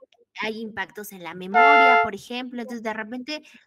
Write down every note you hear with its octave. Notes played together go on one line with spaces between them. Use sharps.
A4 F5